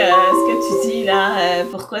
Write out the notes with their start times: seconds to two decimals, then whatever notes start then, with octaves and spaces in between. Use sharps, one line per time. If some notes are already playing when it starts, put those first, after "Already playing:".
Already playing: F4 C5
0.11 C#6
0.32 E4 G4 C#5 C6
0.72 G4 C5
1.12 G4 C6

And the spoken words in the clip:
euh, ce que tu dis là. Euh, pourquoi